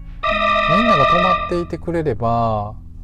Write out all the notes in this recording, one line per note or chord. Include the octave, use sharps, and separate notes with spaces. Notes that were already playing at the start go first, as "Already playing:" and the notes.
D#5 E5 D6 D#6